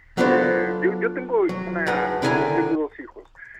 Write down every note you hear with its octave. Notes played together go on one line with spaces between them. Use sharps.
F#3 B3 D4 F4 A4 C5
F#3
F#2 G#3 D#4 B4 F#5 A5
D3 D#3 E4 G#4 G#5 A#5